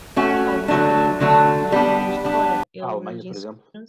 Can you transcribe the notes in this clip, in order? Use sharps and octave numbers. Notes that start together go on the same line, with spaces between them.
A3 C#4 F#4
D3 F#3 A3 D4
D3 F#3 A3 D4
G3 B3 D4
G3 B3 D4